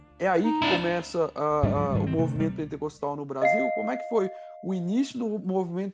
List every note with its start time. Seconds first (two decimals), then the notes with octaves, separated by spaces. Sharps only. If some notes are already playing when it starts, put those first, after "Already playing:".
0.44 D#4
0.62 D4 E4
1.63 G#2 G3 D4
1.75 G2 F3
1.91 G#2 D#3 G3
2.07 C4
2.19 C3 A3
2.36 C3 G3
3.42 D#5 F5 C7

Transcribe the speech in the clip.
é aí que começa a, a, o movimento pentecostal no Brasil? Como é que foi o início do movimento